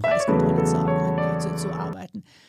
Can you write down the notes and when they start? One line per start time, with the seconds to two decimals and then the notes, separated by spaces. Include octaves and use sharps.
0.04 E5
0.11 D5
0.20 C#5
0.28 E2 C#3 F#3 A3 B4
0.58 A4
0.88 C#5
1.18 D5